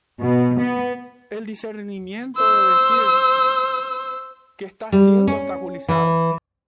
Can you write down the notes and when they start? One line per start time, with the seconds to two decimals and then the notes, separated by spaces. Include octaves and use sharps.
0.20 B2
0.60 B3
2.36 C5 E6
4.92 G3
5.28 C#4
5.88 E3